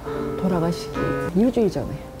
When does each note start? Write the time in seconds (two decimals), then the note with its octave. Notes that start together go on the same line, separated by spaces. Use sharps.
0.05 C#3 A4
0.95 C#3 B4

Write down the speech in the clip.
돌아가시기 일주일 전에